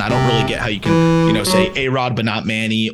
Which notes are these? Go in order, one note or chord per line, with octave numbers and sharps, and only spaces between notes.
C3
E3
F#3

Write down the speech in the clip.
I don't really get how you can, you know, say A Rod, but not Manny,